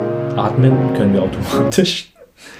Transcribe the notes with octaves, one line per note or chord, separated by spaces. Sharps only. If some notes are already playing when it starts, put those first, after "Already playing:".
Already playing: A#2 C#3 G#3 D#4
A#2
G#2 D#3 F#3 C4 D#4
F3 G#3 C#4 G#4